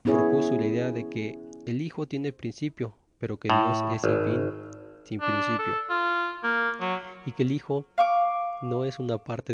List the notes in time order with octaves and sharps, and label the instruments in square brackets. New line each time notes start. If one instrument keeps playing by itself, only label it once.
[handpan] B3 C#4 E4 G#4 C#5
[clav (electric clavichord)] A2
G#1
[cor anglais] D4
A4
F4
A#3
F#3
[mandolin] F5 C#6 D6